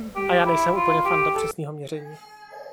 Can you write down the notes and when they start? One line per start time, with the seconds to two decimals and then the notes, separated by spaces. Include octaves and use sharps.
0.16 G4
0.46 E4
0.75 F4
1.05 G4
1.36 A4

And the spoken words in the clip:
A já nejsem úplně fan do přesného měření.